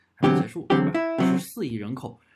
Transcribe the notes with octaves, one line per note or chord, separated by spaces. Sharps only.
E2 D3 F#3 C4 G4
E2 D3 F#3 C4 G4
E4
C3 F#3 C4